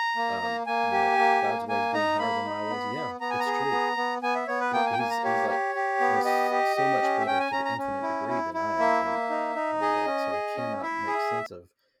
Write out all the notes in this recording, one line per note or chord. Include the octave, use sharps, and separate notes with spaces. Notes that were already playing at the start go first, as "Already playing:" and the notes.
Already playing: A#5
A#3
A#3
A#3 G#5
G4
A#3
A#3
A#3 G#5
D#4 A#5
A#3 B5
D#4
B3
B3
B3 A#5
G#5
A#5
G#4
B3
B3
B3 G#5
E5
B3 C#5
B4
A#3 G5
G#5
G5
A#3 G#5
A#5
G4 C#5
G4
G4
B3
G4 D#5
G4
G4
C#4
E5
C#4 G5
G#5
C#4 A#5
A#5
C#4
E4
E4
E4
A#3 E5
A#3
D#4
D#4
G#4 D#5
C#4
G#4
C#4
E4 E5
G#4